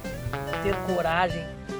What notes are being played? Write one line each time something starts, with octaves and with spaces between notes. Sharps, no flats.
B2
C#3
E3
F#3